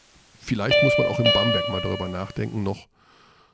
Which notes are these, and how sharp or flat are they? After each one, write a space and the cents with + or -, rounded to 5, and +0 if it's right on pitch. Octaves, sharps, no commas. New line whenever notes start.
D5 +5
D5 -20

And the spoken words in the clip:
Vielleicht muss man auch in Bamberg mal darüber nachdenken, noch